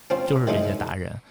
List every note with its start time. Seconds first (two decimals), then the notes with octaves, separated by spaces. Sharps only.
0.10 F3 C4 C#4
0.47 D#3 F#3 G#3 D#4 E4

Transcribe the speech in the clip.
就是这些达人，